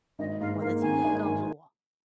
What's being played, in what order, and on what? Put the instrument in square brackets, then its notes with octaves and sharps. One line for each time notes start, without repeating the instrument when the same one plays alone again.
[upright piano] G#1 [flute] D#5
[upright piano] G#2 [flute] F5
[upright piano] A#3 [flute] F5
[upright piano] D#3 [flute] G#5
[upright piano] G#1
G#2